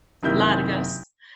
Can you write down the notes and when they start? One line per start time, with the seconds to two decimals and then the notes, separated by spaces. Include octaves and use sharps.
0.23 F#1 C3 D#3 E4 E5 G6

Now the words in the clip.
largas.